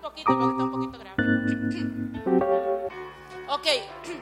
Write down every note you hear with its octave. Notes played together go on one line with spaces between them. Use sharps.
B2 C4 G4 A#5 D6 D#6
G#2 A#3 C4 D#4 F#6 A6
F#3 C4 F#4 G4
G4 C#5 F5